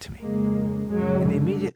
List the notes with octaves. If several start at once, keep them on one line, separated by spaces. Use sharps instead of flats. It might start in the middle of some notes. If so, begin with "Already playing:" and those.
F2 C#3 G#3 A#3
F#2 C#3 F#3 G#3
D3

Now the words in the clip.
to me. In the immediate